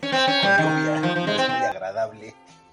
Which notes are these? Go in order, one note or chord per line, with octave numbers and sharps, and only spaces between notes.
C#4
C4
C#4
G3
D#3
F3
F3
G#3
C4
C4